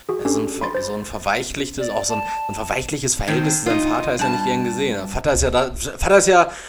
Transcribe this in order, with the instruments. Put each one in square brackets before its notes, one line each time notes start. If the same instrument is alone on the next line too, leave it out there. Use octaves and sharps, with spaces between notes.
[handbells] F#4 G#4
C#4 D4 G4 A4
B5 C6 A6
C5 A6
[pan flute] D5
A5
[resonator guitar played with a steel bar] A2 D#3 C4
D#4 F4
G2 A5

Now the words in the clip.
so, ein, so ein verweichlichtes, auch so ein, so ein verweichliches Verhältnis zu seinem Vater ist ja nicht gern gesehen. Vater ist ja da, Vater ist ja